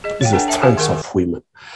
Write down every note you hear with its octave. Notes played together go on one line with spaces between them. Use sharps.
G#4 D#5
C#5 F5 G5
D4 G#4 A#4 F#5 G#5
E5 A5
G4 G#4 E5 F5 G#5
D#3 G#4 A#4 F#5 C#6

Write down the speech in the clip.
the strength of women.